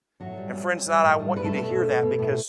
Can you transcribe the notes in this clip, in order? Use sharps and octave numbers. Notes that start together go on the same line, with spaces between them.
A2 F#3 F#4
G3
G3
G3
G3
A2
G3
G3 B4
A3 A4
B2
B2
B2
B2
A2